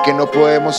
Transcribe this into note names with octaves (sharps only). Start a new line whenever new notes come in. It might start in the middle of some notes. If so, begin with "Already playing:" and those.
Already playing: A#3 F4 G#4 C5
A#3 F4 G#4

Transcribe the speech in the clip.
que no podemos